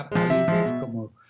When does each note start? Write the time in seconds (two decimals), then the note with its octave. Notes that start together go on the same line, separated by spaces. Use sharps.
0.12 F3 G#3
0.30 C3 E5
0.48 F3 G#3
0.65 B2